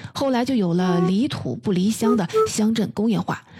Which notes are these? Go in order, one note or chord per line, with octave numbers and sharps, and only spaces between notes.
F#4
G#4
A4